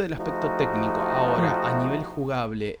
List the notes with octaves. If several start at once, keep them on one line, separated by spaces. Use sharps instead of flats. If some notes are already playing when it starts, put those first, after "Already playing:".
F3 A3 D#4 E4 F#4 G4